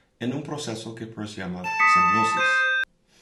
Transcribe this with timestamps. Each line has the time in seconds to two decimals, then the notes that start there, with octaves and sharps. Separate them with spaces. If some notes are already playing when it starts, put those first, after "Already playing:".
1.64 A5 E7
1.79 D#6 B6 C#7
2.37 C5 G6 D#7